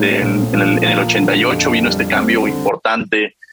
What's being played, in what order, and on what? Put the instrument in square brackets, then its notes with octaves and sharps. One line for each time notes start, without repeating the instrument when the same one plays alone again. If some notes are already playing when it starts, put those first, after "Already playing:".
Already playing: [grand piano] A2 A#3
A#1
F3
A#3
D3
F2
G3
C4
D3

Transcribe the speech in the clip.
el, en el 88 vino este cambio importante,